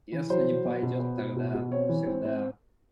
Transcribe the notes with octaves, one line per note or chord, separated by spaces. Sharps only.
E3
F#3 C5
F#3
B3
B2
B3
B2
B2
B2
C4 C#5
E3
C4
C4